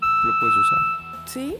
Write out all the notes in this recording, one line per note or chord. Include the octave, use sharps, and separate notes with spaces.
E6